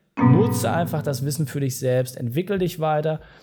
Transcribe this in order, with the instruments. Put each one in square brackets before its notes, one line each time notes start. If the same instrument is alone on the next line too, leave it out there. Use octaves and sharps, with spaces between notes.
[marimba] G#2 B2 F#3 A#3 B3 C#4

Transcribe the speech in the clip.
Nutze einfach das Wissen für dich selbst, entwickel dich weiter